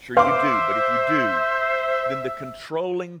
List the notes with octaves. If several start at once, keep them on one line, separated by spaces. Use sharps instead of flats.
B4 C5 E5 F5 C6 D6 F6